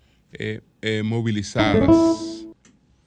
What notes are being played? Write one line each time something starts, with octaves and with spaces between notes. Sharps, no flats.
D#4
D4
A3
C#4
E4